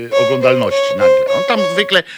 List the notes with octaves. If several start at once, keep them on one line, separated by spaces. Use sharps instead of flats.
C#5
C5
C#5
C5
C#5
C#5